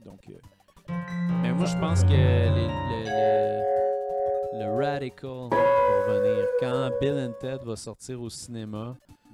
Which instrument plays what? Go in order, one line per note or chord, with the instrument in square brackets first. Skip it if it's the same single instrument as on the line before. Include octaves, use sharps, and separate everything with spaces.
[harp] F3
B6
B1
F5
F#2
D3
E4
C2
A#5
[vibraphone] G#4 C#5 F5 F#5
[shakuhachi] B4 [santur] C#5 B5